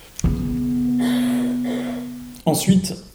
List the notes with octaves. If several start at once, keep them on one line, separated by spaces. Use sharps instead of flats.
C#3 B3